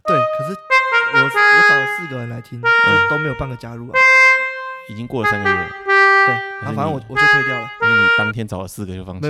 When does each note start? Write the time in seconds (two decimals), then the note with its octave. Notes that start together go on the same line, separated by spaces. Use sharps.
0.07 D#5
0.71 C5
0.93 A#4
1.14 A#4
1.36 G#4
2.65 A#4
3.94 C5
5.23 G#4
5.45 G4
5.88 G4
7.16 G#4
7.81 A#4